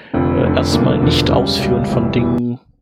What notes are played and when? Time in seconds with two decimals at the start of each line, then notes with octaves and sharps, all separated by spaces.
0.13 F1 F2 D3
0.43 F1 F2 D3
0.72 E1 E2 D3 F3 A#3
1.01 E1 E2 D3 F3 A#3
1.30 C#2 C#3 G3 C#4
1.59 C#2 C#3 G3 C#4
1.88 F1 F2 E3 G3
2.18 E3 G3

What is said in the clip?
äh, erstmal nicht ausführen von Dingen